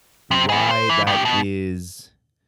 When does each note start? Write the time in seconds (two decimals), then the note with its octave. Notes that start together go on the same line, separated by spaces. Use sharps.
0.31 C3 C4
0.50 B3 G#4
0.71 C5
0.90 E3
1.07 A2 G4
1.25 B2